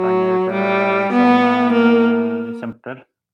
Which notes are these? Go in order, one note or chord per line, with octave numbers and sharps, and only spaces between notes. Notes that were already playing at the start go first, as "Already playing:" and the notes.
Already playing: F#3
G3
B3
A#3